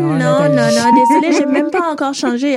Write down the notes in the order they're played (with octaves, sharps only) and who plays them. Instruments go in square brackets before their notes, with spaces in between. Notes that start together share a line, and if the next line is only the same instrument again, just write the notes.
[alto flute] D5
A#5
D4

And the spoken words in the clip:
Non, non, non, désolée, j'ai même pas encore changé.